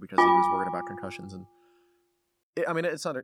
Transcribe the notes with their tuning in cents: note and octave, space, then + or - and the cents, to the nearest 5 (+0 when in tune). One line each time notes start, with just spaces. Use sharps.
F4 +0 G#5 -40 D6 +0